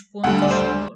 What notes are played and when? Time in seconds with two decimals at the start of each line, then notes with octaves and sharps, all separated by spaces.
0.24 D2 D3 G3 F#5
0.42 D5
0.51 C5